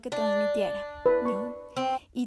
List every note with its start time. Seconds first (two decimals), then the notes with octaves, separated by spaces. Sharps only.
0.12 D4
1.06 B4
1.25 C#6
1.77 C4